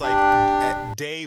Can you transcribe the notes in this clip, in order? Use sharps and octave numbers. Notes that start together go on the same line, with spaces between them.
D4 G4